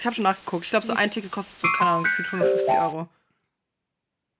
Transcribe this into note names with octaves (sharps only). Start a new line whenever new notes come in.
C#6 D6 E6 C7 D7 D#7
C6
F#6 G6 B6 C#7
G4 C5 D5
E5 G5 A5